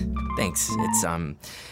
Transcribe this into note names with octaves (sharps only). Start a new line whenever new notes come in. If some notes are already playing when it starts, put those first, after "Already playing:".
Already playing: C2 A#2 F#3 A3
D6
C6
A2 A3 C6
A5
A#5